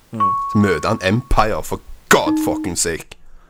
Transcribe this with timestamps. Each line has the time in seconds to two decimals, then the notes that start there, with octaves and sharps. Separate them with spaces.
0.20 C#6
2.27 D#4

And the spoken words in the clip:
Så møter han Empire, for god fucking sake.